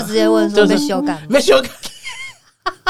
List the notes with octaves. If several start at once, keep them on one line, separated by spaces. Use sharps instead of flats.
E4
D4
C4
D4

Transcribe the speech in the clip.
就是直接问说被修改， 没修改，